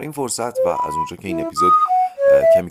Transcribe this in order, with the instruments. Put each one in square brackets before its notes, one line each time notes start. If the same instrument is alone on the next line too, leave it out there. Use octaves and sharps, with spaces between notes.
[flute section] C5
B5
E4
D#6
F#5
C#5
E5